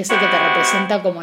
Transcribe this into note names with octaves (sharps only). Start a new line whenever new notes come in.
G#3 B3 C4 E4 F#4 G4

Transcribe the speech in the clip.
ese que te representa como